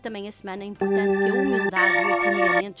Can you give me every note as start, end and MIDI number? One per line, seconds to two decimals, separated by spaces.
0.81 1.69 55
0.81 1.69 67
0.81 1.69 81
1.76 2.60 65
1.76 2.60 74
1.76 2.60 81
1.76 2.60 82
1.76 2.60 85